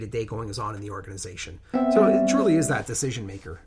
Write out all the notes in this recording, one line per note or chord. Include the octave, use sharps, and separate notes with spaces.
B3 C4 E5
G3 C#4